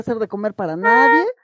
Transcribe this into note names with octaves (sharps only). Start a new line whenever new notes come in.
A#4